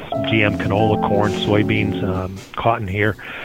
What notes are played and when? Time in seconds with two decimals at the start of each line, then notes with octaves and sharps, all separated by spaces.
0.12 C#3 E5
0.46 F2
0.78 A3 G5
1.13 F#3
1.46 C#3
1.78 F2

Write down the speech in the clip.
GM canola, corn, soybeans, um, cotton here.